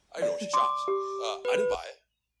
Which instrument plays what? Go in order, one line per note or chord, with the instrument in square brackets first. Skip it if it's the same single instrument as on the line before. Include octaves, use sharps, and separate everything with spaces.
[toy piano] D5
[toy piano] C6 [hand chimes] D6
[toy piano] G4
[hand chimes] B4